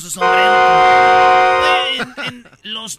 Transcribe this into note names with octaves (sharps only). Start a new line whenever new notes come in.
F#4 A#4 C5 F#5 C6 D#6